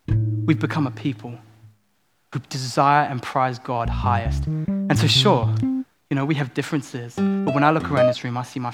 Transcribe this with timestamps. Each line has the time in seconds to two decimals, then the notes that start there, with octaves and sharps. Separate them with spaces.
0.08 A2 D#4
3.85 A#1
4.04 G2
4.25 C#2
4.47 D#3
4.68 G3
4.95 A2
5.15 C3
5.43 A2
5.63 C4
7.17 G3
7.48 E5
7.80 F2
7.97 D#5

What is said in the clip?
We've become a people who desire and prize God highest. And so, sure, you know, we have differences, but when I look around this room, I see my